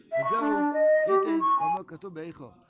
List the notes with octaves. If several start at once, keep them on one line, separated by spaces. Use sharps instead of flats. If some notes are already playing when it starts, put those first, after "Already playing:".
E5
C#6
D4
D4
D#5
G4
E4
C#6
G#5